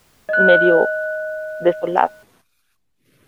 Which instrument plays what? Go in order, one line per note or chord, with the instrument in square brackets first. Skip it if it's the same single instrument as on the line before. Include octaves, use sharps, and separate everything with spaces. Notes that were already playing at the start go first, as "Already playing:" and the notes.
[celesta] D#5 F#6